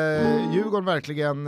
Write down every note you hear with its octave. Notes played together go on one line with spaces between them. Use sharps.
A#3 D4 F4 G#4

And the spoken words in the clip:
Djurgården verkligen